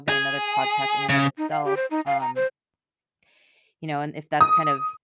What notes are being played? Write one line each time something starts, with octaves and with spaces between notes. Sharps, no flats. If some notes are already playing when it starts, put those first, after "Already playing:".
G#4
C#3
D#4
F5
G4
C5
D#4
F5
A#5
C5
D#6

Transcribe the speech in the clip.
be another podcast in and of itself um you know, and if that's kind of